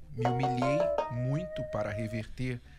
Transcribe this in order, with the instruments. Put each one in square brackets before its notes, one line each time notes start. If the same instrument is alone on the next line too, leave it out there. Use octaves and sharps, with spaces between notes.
[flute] A4
[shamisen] F#4 [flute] A#4
[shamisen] F#4
[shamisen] F4 [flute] D5
[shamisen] E4
[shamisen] D#4 [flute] D#5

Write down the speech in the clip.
me humilhei muito para reverter